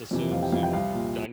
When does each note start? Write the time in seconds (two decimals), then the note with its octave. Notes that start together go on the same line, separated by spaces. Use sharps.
0.11 F2 C3 E3
0.31 F1 F5
0.42 G5
0.52 F2 C3 E3 F5
0.63 G5
0.73 C2 F5
0.94 A#2